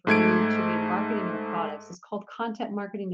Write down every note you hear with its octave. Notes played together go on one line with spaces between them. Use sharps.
G#2 A3 G#6 D7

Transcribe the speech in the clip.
for you to be marketing your products. It's called content marketing.